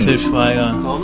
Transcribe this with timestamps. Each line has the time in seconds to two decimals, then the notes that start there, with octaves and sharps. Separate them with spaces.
0.08 F3 D4 F4
0.24 C4 D4
0.41 F3
0.56 C4
0.72 F3 E4